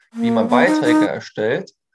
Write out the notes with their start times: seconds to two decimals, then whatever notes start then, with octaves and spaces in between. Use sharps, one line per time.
0.14 A#3
0.49 B3
0.66 D#4
0.84 D#4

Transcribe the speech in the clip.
wie man Beiträge erstellt